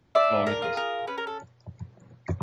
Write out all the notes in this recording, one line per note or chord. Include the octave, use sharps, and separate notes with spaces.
D4 D5 E5
A#4
F4 G#4
A#4
C#4 B4
A#4
A4